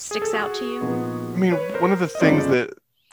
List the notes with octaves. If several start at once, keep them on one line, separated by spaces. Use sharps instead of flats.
G#4
A4
F#4 G#4
A#2 F3 G#3 B3 D#4
B4 C#5
A#4 C5
D#5
G1 F2 C#3 F3 G#3 C5 D5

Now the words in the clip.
sticks out to you? I mean one of the things that